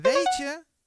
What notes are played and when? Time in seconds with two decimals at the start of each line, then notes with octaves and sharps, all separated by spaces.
0.05 C5
0.15 C#5
0.26 F#5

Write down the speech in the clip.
weet je